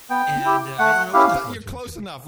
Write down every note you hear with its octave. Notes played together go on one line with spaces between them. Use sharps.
B3 G5
E4 G4
A3 F#5
C#4 E4 G4 F5